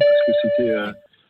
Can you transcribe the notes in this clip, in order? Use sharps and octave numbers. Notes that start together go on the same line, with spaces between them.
D5